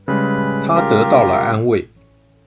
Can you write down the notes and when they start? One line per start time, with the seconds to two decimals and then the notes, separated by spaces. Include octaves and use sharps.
0.08 C#3 G3 G#3 B4
0.75 F4 G4 A#4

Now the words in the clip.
他得到了安慰，